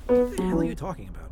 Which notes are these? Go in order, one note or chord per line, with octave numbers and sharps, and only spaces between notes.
B3
F#3
E3